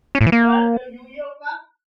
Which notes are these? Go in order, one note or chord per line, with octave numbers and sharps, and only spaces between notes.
C#4
A2
E3
A#3